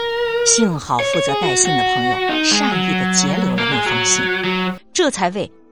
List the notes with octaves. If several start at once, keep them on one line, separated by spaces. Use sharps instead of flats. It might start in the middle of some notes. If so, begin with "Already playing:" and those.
Already playing: A#4
C#5
C#5
G#4
F#4
F#4
D#4
G#3
F#3
A#3
G#3
F#3
F#3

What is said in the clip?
幸好负责带信的朋友善意的截留了那封信，这才为